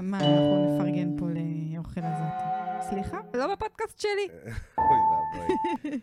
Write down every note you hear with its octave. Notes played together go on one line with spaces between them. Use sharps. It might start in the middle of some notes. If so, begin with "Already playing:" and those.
D3 B5
F3 G#3 F#5
A5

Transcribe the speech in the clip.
מה, אנחנו נפרגן פה לאוכל עזתי. סליחה? לא בפודקאסט שלי. אוי ואבוי.